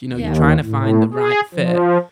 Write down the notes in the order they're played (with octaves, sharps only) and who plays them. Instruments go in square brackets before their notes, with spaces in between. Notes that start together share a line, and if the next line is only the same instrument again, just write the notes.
[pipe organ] D#2
A2
G#4
F3